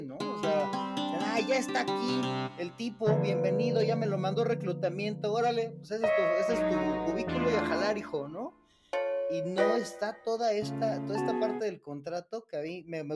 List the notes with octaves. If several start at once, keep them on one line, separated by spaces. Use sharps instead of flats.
G#3
G3
B4
C4
D4
C4
A5
G4
G3
C3
C3
D3 E3 F3 A#3 B3
C#5 D#5 E5
A1 F#3 G#3 D#4
E2 E3 A3 D4 F4
F4 A4 C#5
F4 B4 D5 D#5 G5 A#6
C#3 A3 F4
B3 F#4 G#4 A5